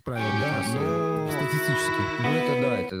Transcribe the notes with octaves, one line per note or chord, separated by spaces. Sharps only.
F#3 C#4 G4 G5
A3 G#4
D#3 E4 F#4
B3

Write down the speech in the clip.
правил, Да, кажется, но- статистически. Ну, это да, это,